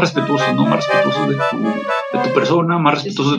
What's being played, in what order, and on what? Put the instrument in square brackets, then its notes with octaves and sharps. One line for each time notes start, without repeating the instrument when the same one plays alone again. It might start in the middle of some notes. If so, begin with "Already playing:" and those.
[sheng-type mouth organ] E4 [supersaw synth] D#5
[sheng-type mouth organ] G4 C5 D#5 G#5
[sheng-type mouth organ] E4 [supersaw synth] D5
[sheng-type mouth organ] G4 C5 D#5 G#5
G#4
B4 E5 A5
[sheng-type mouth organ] G#4 [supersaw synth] C#5
[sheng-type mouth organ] B4 E5 A5
[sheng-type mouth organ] B3 [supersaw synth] C5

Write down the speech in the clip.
respetuosos, ¿no? Más respetuosos de tu, de tu persona, más respetuosos sí.